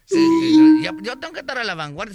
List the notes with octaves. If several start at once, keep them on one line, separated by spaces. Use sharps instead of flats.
G4
E4
D#4